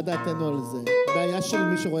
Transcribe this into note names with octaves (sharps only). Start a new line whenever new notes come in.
A#2
B4
C#5
D#4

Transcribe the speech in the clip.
דעתנו על זה? בעיה של מי שרואה